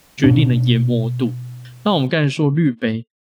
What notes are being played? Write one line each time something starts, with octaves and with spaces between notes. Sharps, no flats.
B2 D4